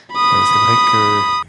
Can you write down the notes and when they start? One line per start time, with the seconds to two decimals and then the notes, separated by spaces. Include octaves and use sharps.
0.13 B5 D#6